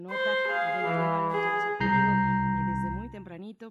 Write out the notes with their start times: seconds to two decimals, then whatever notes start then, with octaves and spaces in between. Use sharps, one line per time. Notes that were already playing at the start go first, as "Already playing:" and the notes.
0.11 C5
0.47 G#4 F5
0.85 E3
1.31 G#4
1.80 C2 A#5 G6 C7